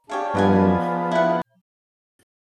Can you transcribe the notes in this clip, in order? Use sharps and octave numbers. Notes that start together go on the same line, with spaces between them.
D4 G4 G#4 C#5 F5 A5
F3 B3 D#4 F#5 G#5
E4 F#5